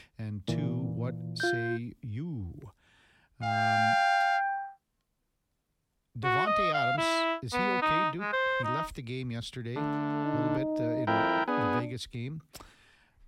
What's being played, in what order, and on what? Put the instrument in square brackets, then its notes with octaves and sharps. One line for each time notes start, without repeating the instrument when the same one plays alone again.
[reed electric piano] A#2 E3
F4 G6
[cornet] F5 [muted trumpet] G5
[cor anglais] F#4
D#5
F5
E4
B3
D#4
G#3
C5
D#4
[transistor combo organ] D3 [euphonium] A3
[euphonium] D#4
[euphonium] F2 [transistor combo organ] E4 A#4 G5
[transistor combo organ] B3 G#4 [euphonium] D4